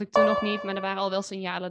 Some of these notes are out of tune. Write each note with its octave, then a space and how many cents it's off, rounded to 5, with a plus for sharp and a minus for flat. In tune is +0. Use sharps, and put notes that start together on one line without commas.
D5 -30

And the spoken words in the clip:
ik toen nog niet, maar er waren al wel signalen